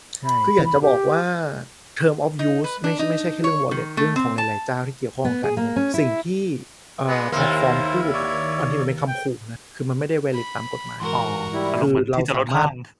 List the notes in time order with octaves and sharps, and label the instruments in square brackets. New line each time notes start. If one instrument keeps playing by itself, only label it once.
[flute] B5
B5
G4
[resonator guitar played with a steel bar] D#4
B4
D4
D#4
C#5
D#3
A3
C4
A5
[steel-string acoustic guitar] B3
G#4
A#3
C#4
E4
[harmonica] G#3 B3
[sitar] D#2 A#3 [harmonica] E4 [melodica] C5
[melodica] C#5 D5
[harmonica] G5
[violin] B5
[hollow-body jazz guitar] G#2 E3 C6 [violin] F#4 A#4
[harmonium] G3 E4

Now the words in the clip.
ใช่คืออยากจะบอกว่า term of use ไม่ใช่ไม่ใช่แค่เรื่อง wallet เรื่องของหลาย ๆ เจ้าที่เกี่ยวข้องกับการเงิน สิ่งที่ เอ่อแพลตฟอร์มพูดอะบางทีมันเป็นคำขู่นะ คือมันไม่ได้ valid ตามกฎหมาย อ๋อ อารมณ์เหมือนคือเราที่จะลดสามารถห้าง